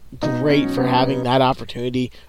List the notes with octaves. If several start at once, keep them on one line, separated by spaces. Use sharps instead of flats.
B2 D#4
C#4
F#3
B3
B2 B3